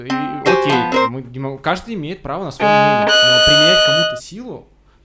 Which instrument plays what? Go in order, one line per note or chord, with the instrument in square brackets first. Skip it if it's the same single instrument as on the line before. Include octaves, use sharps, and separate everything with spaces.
[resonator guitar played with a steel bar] C4
F#4 G4 C5 G#5
F3 B3
C4 A#4 C5
[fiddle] G#3
D#5 F#6